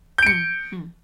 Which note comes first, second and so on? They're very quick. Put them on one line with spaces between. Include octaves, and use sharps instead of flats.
G6 D7 C#7